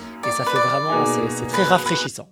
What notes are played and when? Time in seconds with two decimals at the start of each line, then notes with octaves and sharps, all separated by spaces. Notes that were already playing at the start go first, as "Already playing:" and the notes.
Already playing: F#2 A#3 D#4
0.23 D5
0.46 B4
0.56 D5
0.88 B2 A#3 D#4 G#4
1.54 B4
1.86 B4